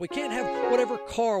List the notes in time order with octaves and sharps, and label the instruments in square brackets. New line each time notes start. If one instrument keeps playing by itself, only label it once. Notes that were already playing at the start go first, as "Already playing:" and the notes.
[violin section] C#4 G#4 C#5 [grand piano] F4
[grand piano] B4
F#4 A#4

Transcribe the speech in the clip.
We can't have whatever car.